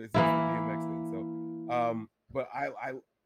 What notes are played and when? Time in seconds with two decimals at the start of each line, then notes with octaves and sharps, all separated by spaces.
0.14 E3 A#3 E4